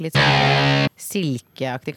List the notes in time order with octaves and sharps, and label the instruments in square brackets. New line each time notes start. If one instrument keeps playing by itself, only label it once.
[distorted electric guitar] C#2